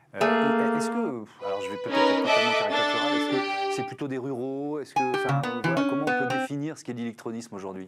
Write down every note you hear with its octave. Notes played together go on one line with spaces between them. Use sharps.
A3 A#3 G#4
B4
C#4 D#4 A#4 B4
A4 D#5 E5 A5 D6 F#6
D4 A4 A6
G4
G#5
G4
C#3
B3
E3
C#4
B3
C4